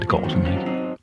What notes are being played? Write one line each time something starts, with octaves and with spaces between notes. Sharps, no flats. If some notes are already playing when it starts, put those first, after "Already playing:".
Already playing: F3
F#3 A#3
D#3 F#3 C4
C#4 F4
F#3
C4 D#4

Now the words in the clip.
Det går simpelthen ikke.